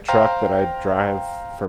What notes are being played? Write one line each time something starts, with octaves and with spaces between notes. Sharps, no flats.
C5 F5 G5 A#5 C6 F6